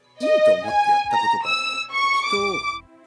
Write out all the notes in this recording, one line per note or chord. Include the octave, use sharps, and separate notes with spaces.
D#5
G#5
A#5
E6
C#6
D6